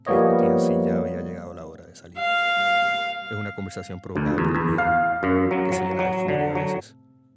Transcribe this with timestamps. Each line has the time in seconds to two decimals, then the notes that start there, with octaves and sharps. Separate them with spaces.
0.07 F3 G3 A#3 B3 C#5 D#5
2.18 F5
4.16 D2
4.38 E2
4.55 E2
4.78 F5
5.23 F#2
5.51 F#3
5.72 F#3
5.99 F#3
6.28 D3
6.55 F#3